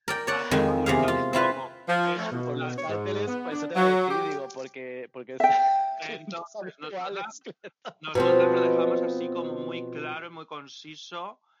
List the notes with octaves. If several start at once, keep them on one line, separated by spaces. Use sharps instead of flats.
A#4 D5 G5
C#5 D5 F#5
F2 D#3 G#3 G#5
E2 C3 G#4 F5
F4
C4 E4 F4 B4
F3
A3
B2
C#5
G#2
B3
D4
F#3
G4
E5 G5
B2 F3 C4